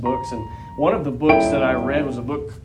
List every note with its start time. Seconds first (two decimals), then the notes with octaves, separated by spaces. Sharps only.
0.06 A#5
1.28 D#1 E4 G5 D7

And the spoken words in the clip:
books. And one of the books that I read was a book